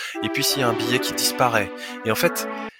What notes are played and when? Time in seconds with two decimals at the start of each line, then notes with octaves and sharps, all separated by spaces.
0.14 E4 G4
0.49 D4 F#4
0.83 B3 D4
1.87 B3
2.22 A3 C#4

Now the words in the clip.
Et puis s'il y a un billet qui disparaît, et en fait